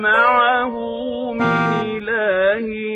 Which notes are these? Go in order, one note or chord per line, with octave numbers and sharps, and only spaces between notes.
C5 D5 A#5
A#2 E3 B3 G4 A#4 F5